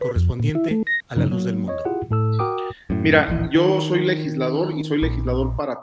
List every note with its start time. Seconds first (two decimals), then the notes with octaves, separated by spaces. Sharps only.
0.01 B4
0.16 F2
0.40 A#2
0.55 E4
0.71 A3
0.87 A#6
1.16 G2 C#3 F3 F#3 C#4 D#4
1.31 F#3 A#3
1.68 C#5 D#5
1.85 E4 F4 G4 G#4 F#5
2.11 A2 A4 E6
2.39 F#4 A#4 G5 D6 D#6
2.90 F#2 A2
3.28 D1 A#1 E3
3.55 D#3
5.02 A#1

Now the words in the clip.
correspondiente a la luz del mundo. Mira, yo soy legislador y soy legislador para